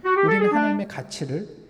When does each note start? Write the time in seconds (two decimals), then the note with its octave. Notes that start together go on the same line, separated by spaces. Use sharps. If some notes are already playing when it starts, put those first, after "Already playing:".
0.04 F#4
0.16 G4
0.28 A4
0.40 G#4
0.51 D4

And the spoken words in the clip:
우리는 하나님의 가치를